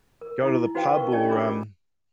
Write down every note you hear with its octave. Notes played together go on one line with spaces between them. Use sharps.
A#4
D#4 E4
D#4 F#4 B4 C5 F5 G5
A#4 C#6
C#4 D4 G4 D5 D#5 A5
C#4 D4 F4 G#4 A#4 D6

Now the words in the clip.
go to the pub or um,